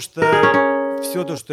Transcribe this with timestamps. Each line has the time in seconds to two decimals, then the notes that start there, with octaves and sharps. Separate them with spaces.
0.22 A#4
0.32 G#4
0.43 C#4
0.54 C#4